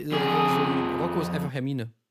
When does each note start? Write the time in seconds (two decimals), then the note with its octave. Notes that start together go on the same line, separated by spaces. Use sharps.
0.12 F2 G#4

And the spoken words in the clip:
äh, so ein Rocco ist einfach Hermine.